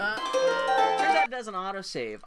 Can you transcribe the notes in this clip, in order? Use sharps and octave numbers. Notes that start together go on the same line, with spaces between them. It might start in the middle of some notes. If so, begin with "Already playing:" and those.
E4 C6
D6
C5 C6
A#4 D5
G5
E4 A4 A5
G4 G5
A#4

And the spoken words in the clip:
uh oh. Turns out it doesn't auto save.